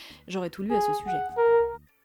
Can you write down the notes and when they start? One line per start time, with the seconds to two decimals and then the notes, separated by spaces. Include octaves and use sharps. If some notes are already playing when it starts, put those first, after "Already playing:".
0.70 G#4
1.07 F#5
1.37 A#4